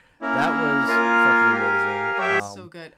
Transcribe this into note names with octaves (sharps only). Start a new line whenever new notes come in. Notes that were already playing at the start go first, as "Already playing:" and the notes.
A#3 C#4 E4 A#4
A#3 F4 A#4 F5 G#5
G4 A#4 F5 G#5
G4 C#5 E5 G5